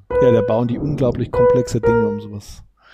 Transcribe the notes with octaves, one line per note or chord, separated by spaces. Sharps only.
B4
B4
A#4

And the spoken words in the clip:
Ja, da bauen die unglaublich komplexe Dinge, um sowas,